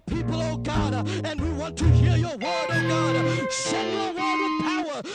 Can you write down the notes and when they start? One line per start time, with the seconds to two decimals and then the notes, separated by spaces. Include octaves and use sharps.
0.11 A#1
0.74 G#2 G#3
1.38 E2
1.82 E2 A#2
2.42 C5 F5 A5
2.70 B2 E3 G#6
2.84 C5
3.66 E4 A4
4.19 D#4 C6